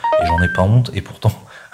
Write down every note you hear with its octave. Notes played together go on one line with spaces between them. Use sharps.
A#5
D#5
F5
A#5
G6